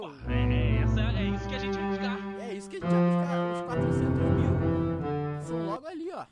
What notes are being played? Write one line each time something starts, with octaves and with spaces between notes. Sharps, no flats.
B1 A2 B3
A3
G3
F3
F3
G1 F2 C3 E3
E3
E3
D3
E3